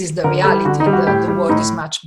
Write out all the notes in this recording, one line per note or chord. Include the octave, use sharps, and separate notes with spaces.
D3 A#4
G3 A4
D3 F#4
D#4
G3
F#4
A2 G4
G3
A2 D#4